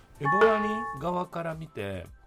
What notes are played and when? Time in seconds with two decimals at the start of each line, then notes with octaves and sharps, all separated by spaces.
0.25 G#5 C#6 A6
0.41 A4